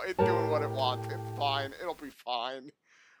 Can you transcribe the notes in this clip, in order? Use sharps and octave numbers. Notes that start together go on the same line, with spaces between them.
A2 G4 A#4 C#5 A5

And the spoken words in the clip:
It's doing what it wants. It's fine. It'll be fine.